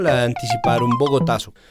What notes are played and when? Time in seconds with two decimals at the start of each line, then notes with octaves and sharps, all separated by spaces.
0.08 E2 B2 D5
0.36 F5
0.50 F5
0.64 A2 E3 G5
0.78 B5
0.91 C6
1.06 B5
1.20 E3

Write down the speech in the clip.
La de anticipar un bogotazo